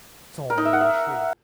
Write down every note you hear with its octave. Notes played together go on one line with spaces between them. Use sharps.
A#4
D#4
E5
F#5
E5